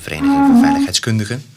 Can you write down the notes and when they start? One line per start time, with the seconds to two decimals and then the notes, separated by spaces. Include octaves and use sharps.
0.19 C#4
0.49 A#3
0.59 C#4